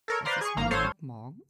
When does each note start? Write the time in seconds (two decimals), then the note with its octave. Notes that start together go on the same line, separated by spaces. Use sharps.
0.08 A4 A#4 C#5
0.25 B4 C5 D5 F5 A#5 C6
0.41 G#4 C#6
0.57 G#1 A#3 F5 A#5
0.71 A1 A4 C5 C#5 F5 D#7